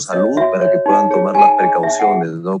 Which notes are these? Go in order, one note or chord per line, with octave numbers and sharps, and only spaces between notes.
C#5 D#5
F#4 E5
C#5
D#4
G#4 C#5
D#4 G#5
G#4 C#5 D#5
D#4 E5
F#5
G#4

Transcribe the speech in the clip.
salud, para que puedan tomar las precauciones, ¿no?